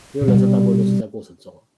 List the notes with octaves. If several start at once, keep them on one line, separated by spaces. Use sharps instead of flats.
B2
G3
C3